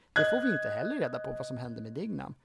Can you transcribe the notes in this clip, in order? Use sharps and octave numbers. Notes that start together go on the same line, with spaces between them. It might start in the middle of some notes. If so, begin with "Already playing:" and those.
D#5 F#6 G#6